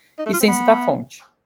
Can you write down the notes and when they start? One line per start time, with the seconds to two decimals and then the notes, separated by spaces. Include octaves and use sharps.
0.19 D#4
0.26 A3
0.33 F4
0.41 C4
0.48 B3